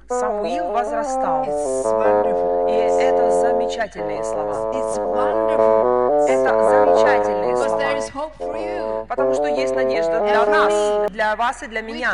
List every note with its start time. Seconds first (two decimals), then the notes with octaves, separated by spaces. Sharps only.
0.11 B3
0.30 G#3
0.44 E3
0.49 F3
0.69 G#3
0.88 D4
1.07 C4
1.27 C4
1.46 D3
1.65 C3
1.84 A2
2.04 G#2
2.24 F2
3.97 G#2
4.16 A2
4.35 G#2
4.55 A2
4.73 A2
4.93 G#2
5.06 F2
5.13 G#2
5.32 A2
5.58 A2
5.83 B2
6.09 D3
6.28 C3
6.48 A2
6.67 G#2
6.86 F2
6.96 A2
7.05 G#2
7.24 G#2
7.44 B2
7.63 A2
8.40 F2
8.53 A2
8.60 G#2
8.79 A2
9.18 C3
9.37 D3
9.57 C3
9.75 C3
9.95 E3
10.20 G#3
10.47 G#3